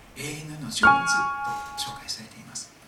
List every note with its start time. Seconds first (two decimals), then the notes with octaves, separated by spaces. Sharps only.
0.83 G#5 C#6 F6